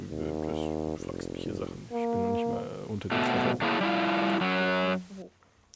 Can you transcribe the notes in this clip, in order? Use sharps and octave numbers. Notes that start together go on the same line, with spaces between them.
D#2
F1
A#3
B2 A3
F#3 A3 A#3 E4 G#4
G3 E4 F4
F#2 F#3